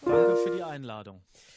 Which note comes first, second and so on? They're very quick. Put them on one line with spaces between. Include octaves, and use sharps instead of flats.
F4 D5 A#4